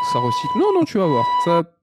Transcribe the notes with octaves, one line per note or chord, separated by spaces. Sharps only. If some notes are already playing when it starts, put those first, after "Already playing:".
Already playing: B5
B5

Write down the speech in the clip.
Ça recycle. Non, non, tu vas voir. Ça,